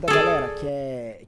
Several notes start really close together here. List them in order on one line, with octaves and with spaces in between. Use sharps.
A4 G#4 D5